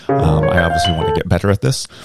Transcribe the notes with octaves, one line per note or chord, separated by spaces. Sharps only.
C#3
G#1
C#5
G6
F5
F#7
A4